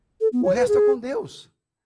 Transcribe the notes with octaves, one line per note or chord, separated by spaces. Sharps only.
A4
B3
C#5
B4
G#4